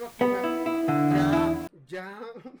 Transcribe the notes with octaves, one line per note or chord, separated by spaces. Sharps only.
B3
E4
E4
D3
E2
E4